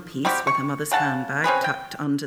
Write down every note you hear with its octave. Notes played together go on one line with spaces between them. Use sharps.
G3 C4 F#4 G4
C#6
C#3 F#5 A5
C4 C#4 G#4 B4
G5